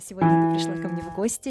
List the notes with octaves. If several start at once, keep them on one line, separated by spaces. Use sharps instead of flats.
E3